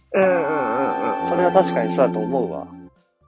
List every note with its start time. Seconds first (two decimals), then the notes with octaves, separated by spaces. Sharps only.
0.22 C#4 F#4 G5 A5
1.22 F2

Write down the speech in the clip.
うんうんうんうん。それは確かにそうだと思うわ。